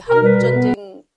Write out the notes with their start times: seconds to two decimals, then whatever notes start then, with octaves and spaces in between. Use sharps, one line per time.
0.08 B2 A#4
0.22 G3 B4
0.38 B2
0.53 B3